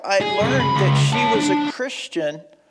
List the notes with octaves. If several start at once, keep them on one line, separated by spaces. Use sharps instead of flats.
G#4
F#2 C3
B5
C#2
C#5 A5
D4